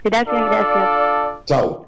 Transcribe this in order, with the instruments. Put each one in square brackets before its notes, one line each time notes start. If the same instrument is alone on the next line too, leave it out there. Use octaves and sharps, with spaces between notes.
[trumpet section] D4 F4 A4 D5 F5